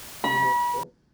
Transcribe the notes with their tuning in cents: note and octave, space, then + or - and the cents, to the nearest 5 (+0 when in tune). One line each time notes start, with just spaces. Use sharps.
B5 -35